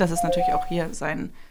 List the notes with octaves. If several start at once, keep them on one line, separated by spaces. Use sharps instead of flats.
F5
C5
F#5